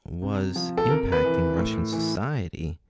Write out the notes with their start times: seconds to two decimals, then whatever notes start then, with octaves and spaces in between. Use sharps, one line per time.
0.22 C3
0.56 F3
0.77 A4
0.90 C3 A#4
1.12 B4
1.25 E3
1.58 A2
1.93 E3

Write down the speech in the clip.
was impacting Russian society